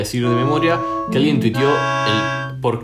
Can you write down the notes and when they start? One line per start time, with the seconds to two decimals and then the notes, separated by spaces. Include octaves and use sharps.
0.23 B2 E4 C#5
1.08 F3 A3
1.54 C3 C#4 E4 G6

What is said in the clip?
decir de memoria, que alguien tuiteó el por